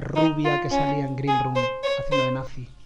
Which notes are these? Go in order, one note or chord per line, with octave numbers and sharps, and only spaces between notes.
D#4
F4
C#4
G#4
C5
C#5
C5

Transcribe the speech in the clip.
rubia que salía en Green Room haciendo de nazi.